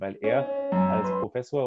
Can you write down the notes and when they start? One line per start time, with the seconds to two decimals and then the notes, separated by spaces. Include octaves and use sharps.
0.24 C#4
0.72 F#2
1.04 B4 C6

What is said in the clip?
weil er als Professor